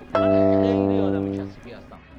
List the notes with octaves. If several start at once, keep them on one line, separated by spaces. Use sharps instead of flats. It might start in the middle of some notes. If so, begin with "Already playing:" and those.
G2 E5